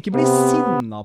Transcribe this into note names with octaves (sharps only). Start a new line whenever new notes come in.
C3 B3